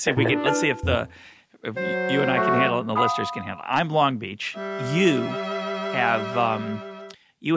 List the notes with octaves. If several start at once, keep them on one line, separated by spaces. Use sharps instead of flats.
A#2 E4 F#4
D4 A#4
B4 A5
F2
F#3 C5
A3 F#4
F5 F#5 G#5 B5 D#6
G3 E5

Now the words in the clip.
see if we get. let's see if the if you and I can handle it and the listeners can handle it. I'm Long Beach. You have um, you